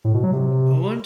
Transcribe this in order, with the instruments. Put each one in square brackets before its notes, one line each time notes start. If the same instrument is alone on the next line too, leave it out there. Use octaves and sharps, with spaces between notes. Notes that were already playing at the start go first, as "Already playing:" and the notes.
[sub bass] A2
B2
F#3
C3